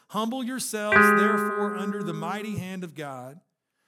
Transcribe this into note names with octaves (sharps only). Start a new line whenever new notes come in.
G#3 G4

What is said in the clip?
Humble yourselves, therefore, under the mighty hand of God,